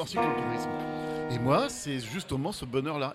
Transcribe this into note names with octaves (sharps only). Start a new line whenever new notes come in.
D#3 A#3 B3 F4 A#4 F5 A#5 D6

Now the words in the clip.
en cyclotourisme. Et moi, c'est justement ce bonheur-là.